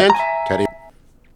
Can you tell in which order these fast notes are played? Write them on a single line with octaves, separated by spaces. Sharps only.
A#5 G#5 E5